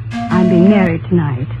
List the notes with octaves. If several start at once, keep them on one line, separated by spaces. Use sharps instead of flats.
A#3
A3